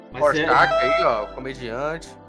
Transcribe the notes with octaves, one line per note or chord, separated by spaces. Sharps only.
B5
G5
E5